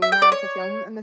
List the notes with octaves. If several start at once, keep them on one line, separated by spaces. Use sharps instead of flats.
E5
G5
D5
C#5